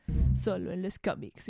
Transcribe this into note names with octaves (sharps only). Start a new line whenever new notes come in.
D#3
A3
C3
G3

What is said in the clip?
Solo en los cómics.